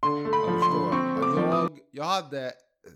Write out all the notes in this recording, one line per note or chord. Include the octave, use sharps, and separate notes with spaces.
D3 C6
A3
B5
F3
C6
D3
C4 C#6
A3
D6
F3
D#6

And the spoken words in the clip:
jag förstår. Ja, jag, jag hade